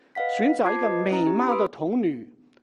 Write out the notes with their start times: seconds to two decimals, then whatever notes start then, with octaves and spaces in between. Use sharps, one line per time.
0.15 B4 D#5 F5 F#5 B6
0.64 F4 C5 A5 D6 G#6 C7
0.82 B4 D#5
1.11 C#4 E4 A#5
1.27 G4
1.48 B4 B5 C6 D#6 E6 D7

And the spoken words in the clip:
寻找一个美貌的童女，